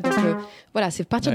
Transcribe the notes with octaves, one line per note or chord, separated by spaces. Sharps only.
C4
G4
G#3